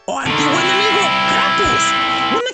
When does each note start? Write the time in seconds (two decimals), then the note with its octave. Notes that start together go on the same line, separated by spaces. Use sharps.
0.26 D3 D#3
0.52 C4 E4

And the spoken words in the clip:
o antiguo enemigo, Krampus, una